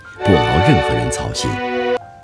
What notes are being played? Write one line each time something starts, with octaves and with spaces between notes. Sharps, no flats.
F#4 A4 D5 F#5 A5
B3 F#4 B4